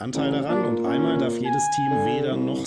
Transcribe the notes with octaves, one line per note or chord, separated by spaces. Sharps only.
A1
A#2 D4
C#4
G#5
D3
C2